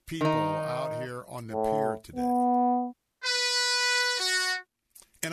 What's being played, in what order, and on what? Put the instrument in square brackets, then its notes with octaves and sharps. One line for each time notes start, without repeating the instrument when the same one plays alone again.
[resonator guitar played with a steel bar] D#3 D#4
[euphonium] A2
B3
[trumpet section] B4
F#4